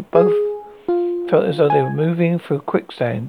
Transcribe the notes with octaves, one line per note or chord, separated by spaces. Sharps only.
G#4
F4
G#5